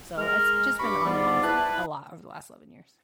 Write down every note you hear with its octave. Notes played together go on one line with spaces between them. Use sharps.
G#3 A#4 F6
G2 B5 C#6 D6
G#2 G3 B3 F4 D5
E4 B4 A5